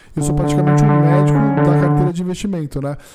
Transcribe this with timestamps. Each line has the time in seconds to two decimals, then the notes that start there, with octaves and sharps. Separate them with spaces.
0.21 D3
0.44 D3
0.67 D3
0.89 D3
1.11 D3
1.35 C#4
1.57 D3
1.81 D3